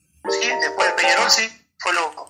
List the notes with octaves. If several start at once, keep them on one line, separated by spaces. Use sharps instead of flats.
D#4 E4 G4 A#4 D5
D#5 F5 A#5
A4 B4 C5 D#5 G#5 A5
C#5 G5 A5
E4 G#5 A5 C6 D6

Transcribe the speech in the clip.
sí, después de Peñarol sí, fue lo,